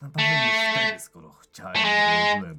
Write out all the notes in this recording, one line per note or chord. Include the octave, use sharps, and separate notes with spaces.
A3
A3
G#3